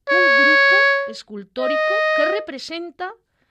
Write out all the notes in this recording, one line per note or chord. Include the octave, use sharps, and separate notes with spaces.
C#5
D#5